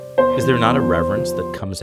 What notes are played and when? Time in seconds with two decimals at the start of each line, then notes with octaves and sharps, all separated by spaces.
0.17 E2 C5
0.42 E3
0.67 E2
0.92 E2
1.17 F3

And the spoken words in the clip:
is there not a reverence that comes